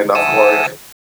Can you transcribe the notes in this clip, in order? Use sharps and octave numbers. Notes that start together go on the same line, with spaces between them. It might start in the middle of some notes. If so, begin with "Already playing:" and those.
E5 F#5 G#5 A5 D#6 E6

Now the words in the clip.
enough work.